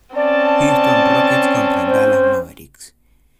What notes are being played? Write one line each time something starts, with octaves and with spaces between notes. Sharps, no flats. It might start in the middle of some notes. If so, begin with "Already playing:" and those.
C4 C#4 D5 A5
C5